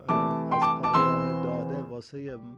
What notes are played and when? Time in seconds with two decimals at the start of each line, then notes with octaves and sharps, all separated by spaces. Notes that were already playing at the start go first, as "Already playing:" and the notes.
0.09 C3 E3 A3 A5 D6
0.51 G5 C6
0.62 A5 D6
0.83 A5 D6
0.93 E2 E3 C4 C6 E6